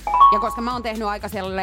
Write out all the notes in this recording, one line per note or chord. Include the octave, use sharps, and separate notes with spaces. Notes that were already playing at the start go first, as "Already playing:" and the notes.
G#5
B5
C#6